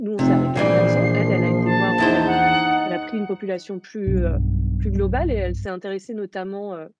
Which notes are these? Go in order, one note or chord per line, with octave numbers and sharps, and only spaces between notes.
F1 C3 C4
A#1 A#2 E3 F3 G3 C7
A5
E2 D#4 E4 C5
F#5
B1 G2